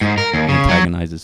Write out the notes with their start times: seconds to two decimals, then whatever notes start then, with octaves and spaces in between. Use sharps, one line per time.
0.01 G#2
0.18 A#4
0.34 D#2
0.49 C#3
0.69 F#3